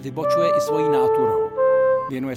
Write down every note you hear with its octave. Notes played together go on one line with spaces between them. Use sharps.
D5
A4
C5